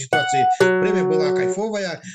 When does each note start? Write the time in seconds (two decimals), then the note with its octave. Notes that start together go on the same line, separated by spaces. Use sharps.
0.13 F#5
0.61 F#3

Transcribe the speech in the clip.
ситуации. Премия была кайфовая,